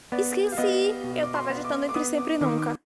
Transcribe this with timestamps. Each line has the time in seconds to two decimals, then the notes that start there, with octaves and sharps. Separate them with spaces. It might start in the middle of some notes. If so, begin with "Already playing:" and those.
0.12 B3 D5
0.52 F5
0.58 B3 D#5
1.04 B2
1.23 D6
1.35 C6
1.50 B3
1.65 D6
1.89 D6
1.95 B3 D#6
2.18 D6
2.41 D#3 D6
2.58 D6